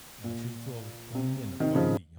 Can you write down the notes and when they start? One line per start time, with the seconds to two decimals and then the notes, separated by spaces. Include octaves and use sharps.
0.24 A#2
1.15 C3
1.60 C3 D#3
1.75 C#3 F3